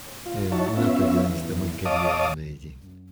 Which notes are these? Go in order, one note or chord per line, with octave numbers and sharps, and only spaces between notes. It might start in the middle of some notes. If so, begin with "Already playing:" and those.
F4
D#4 E4 F#4 C#5 A5
B3 C#4 F4 E5
E2
C#5 D#5 F5 A5 D6 D#6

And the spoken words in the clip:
Eh, una periodista muy querida de Medellín.